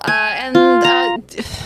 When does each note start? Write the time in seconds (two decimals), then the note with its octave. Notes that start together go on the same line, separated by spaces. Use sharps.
0.07 G#5
0.55 F4
0.84 A#5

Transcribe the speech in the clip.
Uh, and uh,